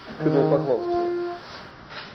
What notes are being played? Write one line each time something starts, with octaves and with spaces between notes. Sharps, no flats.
D#3
F4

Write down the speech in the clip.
к идолопоклонству.